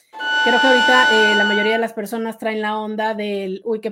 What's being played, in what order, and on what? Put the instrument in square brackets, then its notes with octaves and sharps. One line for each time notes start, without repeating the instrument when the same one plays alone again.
[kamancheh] A5 F#6